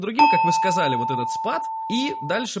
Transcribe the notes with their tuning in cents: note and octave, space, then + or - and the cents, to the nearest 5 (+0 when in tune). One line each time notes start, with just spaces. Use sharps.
A5 +20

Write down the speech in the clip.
другим, как вы сказали, вот этот спад, и дальше,